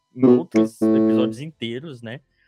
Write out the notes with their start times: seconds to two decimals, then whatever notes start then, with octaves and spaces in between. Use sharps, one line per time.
0.23 C3
0.27 B2
0.55 A2
0.82 A2